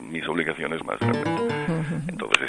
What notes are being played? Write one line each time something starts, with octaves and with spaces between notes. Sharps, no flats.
A#2
D3
E3
A#3
D3